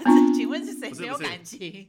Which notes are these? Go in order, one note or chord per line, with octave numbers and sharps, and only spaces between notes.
B3 C4 D4 F4